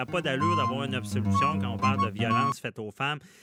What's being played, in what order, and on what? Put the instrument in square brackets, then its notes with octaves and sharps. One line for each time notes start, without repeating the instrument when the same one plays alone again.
[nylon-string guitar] D#3
F3
[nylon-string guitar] G#2 [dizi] C6
[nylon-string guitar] A#2
G#2
G#2
G2
[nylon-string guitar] F2 [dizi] C#6
[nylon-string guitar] G2
G2
[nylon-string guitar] G#2 [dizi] C6
[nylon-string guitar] G2 [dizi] C#6
[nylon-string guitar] A#2
[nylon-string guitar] A#2 [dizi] C#6